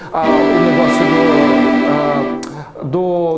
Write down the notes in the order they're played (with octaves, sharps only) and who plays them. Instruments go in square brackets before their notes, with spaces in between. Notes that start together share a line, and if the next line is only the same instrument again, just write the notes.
[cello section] B3 D4 E4 G4